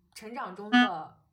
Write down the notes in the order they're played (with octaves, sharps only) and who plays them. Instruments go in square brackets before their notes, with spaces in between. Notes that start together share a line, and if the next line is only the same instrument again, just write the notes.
[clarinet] B3